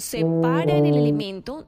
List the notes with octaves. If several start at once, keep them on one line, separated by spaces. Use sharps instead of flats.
E3
D3